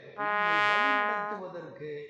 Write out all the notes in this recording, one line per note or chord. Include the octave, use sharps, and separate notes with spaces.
G#3